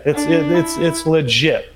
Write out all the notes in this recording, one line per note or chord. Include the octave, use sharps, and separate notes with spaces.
D4
E4